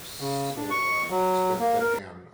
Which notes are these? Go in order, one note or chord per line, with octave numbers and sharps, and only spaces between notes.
C#3
D4
C#6
F#3
A#3
A#4